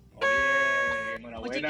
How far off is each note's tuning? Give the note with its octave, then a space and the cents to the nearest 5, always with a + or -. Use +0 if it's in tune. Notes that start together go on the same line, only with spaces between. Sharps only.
C#5 -10